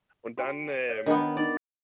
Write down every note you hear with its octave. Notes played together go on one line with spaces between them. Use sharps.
F#4 G5
C#5
D#3 B3 D4 G#4
D#4 D5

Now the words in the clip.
und dann, ähm,